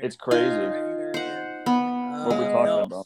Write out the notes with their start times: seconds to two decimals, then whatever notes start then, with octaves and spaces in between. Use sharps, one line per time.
0.31 D#4 F4 F5 G#5
1.14 C5 F#5
1.66 B3
2.30 G#3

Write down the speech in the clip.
It's crazy. Rein her in. What are we Uh, talking no, about?